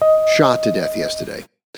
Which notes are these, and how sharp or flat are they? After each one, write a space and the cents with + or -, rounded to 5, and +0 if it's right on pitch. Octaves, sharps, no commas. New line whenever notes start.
D#5 +10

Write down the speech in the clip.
shot to death yesterday.